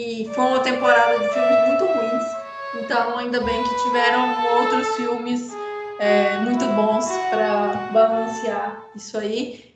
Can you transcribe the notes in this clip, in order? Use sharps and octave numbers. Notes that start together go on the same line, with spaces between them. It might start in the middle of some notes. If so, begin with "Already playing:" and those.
D5
D5
E5
E5
C#5
B4
A4
G#4
F#4
E4
F#4
F#4
A4